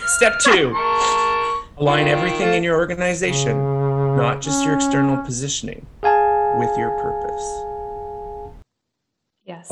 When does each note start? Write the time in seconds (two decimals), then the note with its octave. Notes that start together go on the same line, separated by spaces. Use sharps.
0.01 F6
0.73 A#4 A5 C#6
1.85 D#3 F4 G4
2.41 A3 F5
3.22 C#3
4.45 C#4
6.03 G#4 F5 G#5 A5